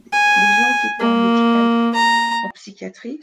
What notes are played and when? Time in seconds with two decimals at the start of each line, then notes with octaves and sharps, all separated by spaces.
0.12 G#5
0.99 A#3
1.95 A#5